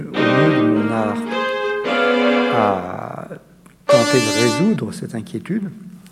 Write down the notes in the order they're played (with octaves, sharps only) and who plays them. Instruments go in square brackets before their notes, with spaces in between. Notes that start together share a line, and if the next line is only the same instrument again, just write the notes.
[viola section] G3 A#3 D4 D#4 G4 C5
A#3
G#4 C5
B3 C#4 G#4 C5 D5 F5
[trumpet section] D4 [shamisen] D5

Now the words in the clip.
au mieux de mon art à tenter de résoudre cette inquiétude,